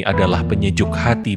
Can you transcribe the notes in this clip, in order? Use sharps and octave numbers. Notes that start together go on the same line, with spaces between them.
E2 D3 B4
A#2
A3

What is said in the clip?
adalah penyejuk hati